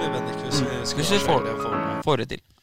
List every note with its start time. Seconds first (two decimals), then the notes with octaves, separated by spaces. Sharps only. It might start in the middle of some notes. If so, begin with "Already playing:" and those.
Already playing: A2 E3 G#3 C#4 A5
0.51 E2 C#3 G#3 C#4
1.11 C#3 G#3 C#4 B5
1.42 C#6
1.60 D#6
1.72 G#2 E3 A3 C#4 E6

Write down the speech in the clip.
Vi Bendik, hvis Mm. vi skulle være så heldige å få med. Får det til.